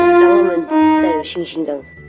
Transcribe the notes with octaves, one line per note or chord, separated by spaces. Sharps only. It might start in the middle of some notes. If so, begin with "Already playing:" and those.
Already playing: F4
D#4